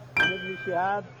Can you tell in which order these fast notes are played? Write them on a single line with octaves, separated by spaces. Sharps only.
D7 G6 F#7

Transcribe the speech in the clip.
عن ابن شهاب